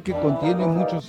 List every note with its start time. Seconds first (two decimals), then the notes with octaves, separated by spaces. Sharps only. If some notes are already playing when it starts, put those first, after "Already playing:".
0.10 D#3 G3 A#3 D4
0.26 E3
0.42 G3 A#3 D#4
0.59 E3
0.75 G3 A#3 D#4